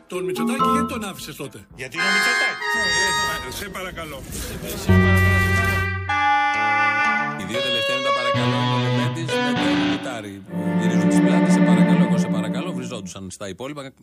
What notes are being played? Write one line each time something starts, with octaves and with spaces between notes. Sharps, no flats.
F#4
A#3 G#4 C#6
F2 A3 A#3 C4 C6 E6
B3 F4 F#4 G#4 G5 C6
G#4 A#5
F#2 G4
D4 G#5
C#5
B2
B3 B4
F#3 D4
F3 F#3 A3 D4